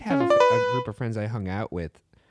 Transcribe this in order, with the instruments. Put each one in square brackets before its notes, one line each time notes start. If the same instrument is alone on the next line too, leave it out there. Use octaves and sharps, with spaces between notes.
[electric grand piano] C#4
F4
D5
B4